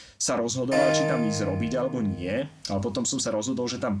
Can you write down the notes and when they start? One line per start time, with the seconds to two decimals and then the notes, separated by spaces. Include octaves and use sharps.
0.72 D#3 D#4 F4 A5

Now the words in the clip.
sa rozhodoval, či tam ísť robiť alebo nie, ale potom som sa rozhodol, že tam